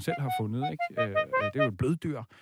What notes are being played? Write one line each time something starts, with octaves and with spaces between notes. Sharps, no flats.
F5
F#5
F#5
F5
D#5
D#5
C5
D#5
D#5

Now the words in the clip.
selv har fundet, ikke? Øh, øh, det er jo et bløddyr,